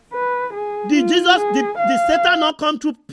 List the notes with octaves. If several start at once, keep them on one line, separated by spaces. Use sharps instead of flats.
B4
G#4
F4
G#4
F5